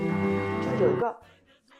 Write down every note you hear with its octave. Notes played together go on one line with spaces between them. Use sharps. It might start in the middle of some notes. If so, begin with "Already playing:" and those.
Already playing: E3 G3
G2
G2
G2
A2
C3
F#3